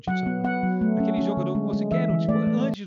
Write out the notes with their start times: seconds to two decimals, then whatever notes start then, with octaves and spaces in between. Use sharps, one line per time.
0.08 F#3 F#5
0.26 B3
0.44 B3 F#5
0.63 F#3
0.81 A3
1.00 C#4
1.18 C#4
1.37 D3
1.55 G#3
1.73 G#3
1.91 E3 E5
2.10 E3
2.29 A3 D5
2.47 A3